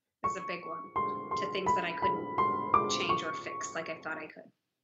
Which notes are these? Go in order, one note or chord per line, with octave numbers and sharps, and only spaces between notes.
C#6
C6
C6
B5
B5
C6
D6
C#6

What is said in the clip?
is a big one to things that I couldn't change or fix like I thought I could.